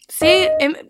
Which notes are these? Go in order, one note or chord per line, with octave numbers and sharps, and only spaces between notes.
D#5